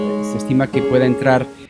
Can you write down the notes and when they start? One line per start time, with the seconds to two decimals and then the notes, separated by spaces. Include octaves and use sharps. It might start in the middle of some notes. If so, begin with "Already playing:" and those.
Already playing: G#3 D#4 G#4 C#5
0.73 A#3 C#4 G#4 C#5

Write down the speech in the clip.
se estima que pueda entrar